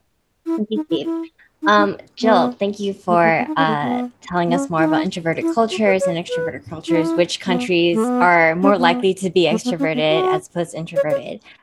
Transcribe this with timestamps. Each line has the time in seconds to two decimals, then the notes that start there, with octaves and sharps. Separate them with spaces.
0.46 E4
0.75 D#4
0.90 E4
1.05 E4
1.62 D#4
1.77 D#4
2.21 B3
3.09 A3
3.23 A3
3.38 B3
3.47 D#4
3.57 C#4
3.67 A3
3.82 B3
4.48 B3
4.54 C#4
4.78 E4
4.84 D#4
5.42 E4
5.71 F#4
5.86 B4
6.00 C#5
6.29 B4
6.88 E4
6.95 D#4
7.03 E4
7.46 B3
7.93 A3
8.04 B3
8.62 C#4
8.77 B3
9.50 A3
9.65 B3
9.79 C#4
9.94 B3
10.09 F#4
10.96 C#5
11.11 C#5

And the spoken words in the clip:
Thank you, Steve. Um, Jill, thank you for uh, telling us more about introverted cultures and extroverted cultures. Which countries are more likely to be extroverted as opposed to introverted?